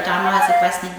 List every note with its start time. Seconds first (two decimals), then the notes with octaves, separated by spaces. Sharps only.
0.24 F#5
0.32 B5
0.40 G#5
0.48 F5